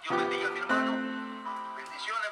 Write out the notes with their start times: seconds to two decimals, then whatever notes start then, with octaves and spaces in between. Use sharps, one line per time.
0.10 F3 B3 G4 G5 D6
0.69 A3 C4 F#6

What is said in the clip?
Dios bendiga a mi hermano. Bendiciones,